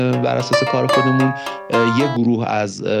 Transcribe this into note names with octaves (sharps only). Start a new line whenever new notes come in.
C#3
G3
D5
A#3
D5
C#3 C#5
C#3
G3
A#3 F4
C#3 E4